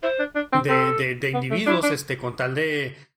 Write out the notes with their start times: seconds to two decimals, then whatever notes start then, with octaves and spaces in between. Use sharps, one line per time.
0.03 E4 C5
0.19 D4
0.35 D4
0.52 C4
0.69 C4 A4
1.34 B3
1.50 A3
1.66 D4 E4
1.83 D4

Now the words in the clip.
de, de, individuos, este, con tal de,